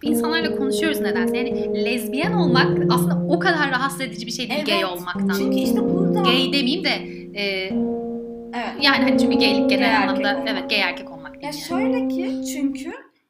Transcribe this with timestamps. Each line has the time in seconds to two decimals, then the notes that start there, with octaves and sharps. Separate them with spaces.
0.05 A#3
0.42 G#3
0.78 G#3
1.14 A#3
1.51 G#3
2.24 F3
2.48 D#3
2.72 F3
2.97 F3
5.15 G3
5.39 C4
5.64 A#3
5.88 F3
7.70 A#3
8.79 C#4
8.97 C4
9.16 A#3
9.34 C#4
9.52 C4
9.89 C#4
11.71 C4